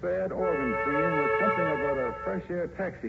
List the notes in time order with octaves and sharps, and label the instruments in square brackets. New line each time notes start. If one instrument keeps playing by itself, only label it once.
[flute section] A4 C#5